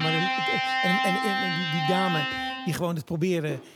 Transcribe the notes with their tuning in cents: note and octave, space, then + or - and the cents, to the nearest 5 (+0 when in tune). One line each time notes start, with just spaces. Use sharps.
C4 -5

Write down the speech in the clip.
Maar de, de- en, en, en die, die dame die gewoon het probeerde.